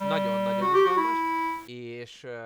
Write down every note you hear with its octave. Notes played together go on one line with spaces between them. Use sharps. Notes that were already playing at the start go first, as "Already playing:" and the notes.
Already playing: G3
F#4
G4
F#4
E4